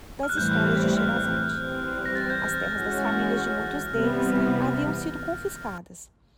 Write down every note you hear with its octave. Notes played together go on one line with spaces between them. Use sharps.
F6
F#6
A2 E3 G3 C4 G6
F#6
F6
E3 G3 C4
A#6
A6
G6
F6
E3 G#3 C#4 F#4
F6
C3 E3 G3 B3 F6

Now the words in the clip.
das histórias de Sherazade. As terras das famílias de muitos deles haviam sido confiscadas.